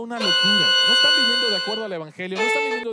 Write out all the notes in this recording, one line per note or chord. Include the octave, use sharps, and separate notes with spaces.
C5 F#6
A4